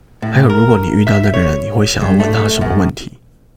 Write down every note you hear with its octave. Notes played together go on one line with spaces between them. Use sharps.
A2
A#4
E5
C#5
G2
A3
F#2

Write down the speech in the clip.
还有，如果你遇到那个人，你会想要问他什么问题？